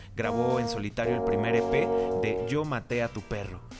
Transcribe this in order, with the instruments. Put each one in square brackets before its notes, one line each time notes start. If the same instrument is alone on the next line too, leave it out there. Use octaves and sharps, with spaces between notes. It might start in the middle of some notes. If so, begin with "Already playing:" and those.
[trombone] A#3
[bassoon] F#2 [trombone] A#3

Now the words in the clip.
grabó en solitario el primer EP de Yo maté a tu perro,